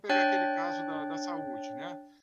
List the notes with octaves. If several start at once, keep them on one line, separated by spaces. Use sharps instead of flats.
D4 C#5 G5 F#6 A6